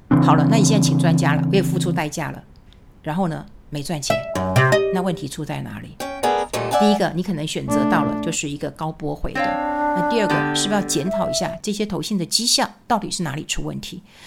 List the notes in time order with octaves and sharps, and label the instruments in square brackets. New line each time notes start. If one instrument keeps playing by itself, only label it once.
[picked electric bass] C#3 E3 C4 D4
[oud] E5
F#2
C3
D#5
[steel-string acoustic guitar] C#4 G5
A3 B3 D4 G#4 A#4
D#2 A#2 D3 G3 A3 D#4
D5 E5 F#5 G#5 A5
[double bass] A3 D4
[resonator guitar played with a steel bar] C4 C#5 F5 [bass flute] D4
[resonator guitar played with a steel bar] D3 B3 G4
[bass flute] E5